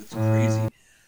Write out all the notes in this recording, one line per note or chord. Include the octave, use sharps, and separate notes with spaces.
A2